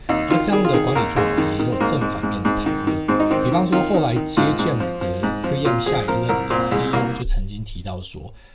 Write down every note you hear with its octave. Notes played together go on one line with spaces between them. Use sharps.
D#2 D#4
D#3 F4
D#3 G#4
F4
D#3 G#4
G#4
D#2 A#4
D#2 G#3
D#3
D#3
C4
G#2 A#3
G#2
G#2
G#2
D#3
D#3
G#2 C4
D#4
D#3 C4
D#3
D#3 F4
D#3
D#3
G#2 F4
G#2
F3
F3
G#2
F3
A#2 F4
F3 G#4
F3 A#4
C2 A#4
A#2 C4
C2 G#3
C2 A#3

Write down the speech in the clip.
而这样的管理做法也有正反面的讨论。比方说，后来接 James 的 3M 下一任的 CEO 就曾经提到说，